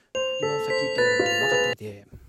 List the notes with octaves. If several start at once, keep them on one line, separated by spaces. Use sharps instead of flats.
C5 F7
A4 B6
C5 B6
B4 A6
F4
F7
G#4
B4 F7